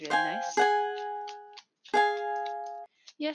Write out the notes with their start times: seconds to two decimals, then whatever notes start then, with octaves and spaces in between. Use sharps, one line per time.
0.10 C5 F5 G5 G#5
0.57 G#4 F#5 G#5
1.94 G#4 F5 G#5